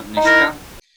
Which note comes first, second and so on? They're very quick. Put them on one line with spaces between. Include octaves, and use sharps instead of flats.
D#4 E4 A#4